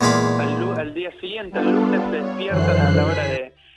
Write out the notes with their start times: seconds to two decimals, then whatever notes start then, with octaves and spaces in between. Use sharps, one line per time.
0.01 E2 A#2 G#3 F5 B5 D6
1.50 G3 B3 D4 F4 A4
2.18 C#5
2.49 F#2 D3 E3 C5 F#6 C7
3.05 G#5 B6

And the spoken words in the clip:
al, al, día siguiente, el lunes, se despiertan a la hora de,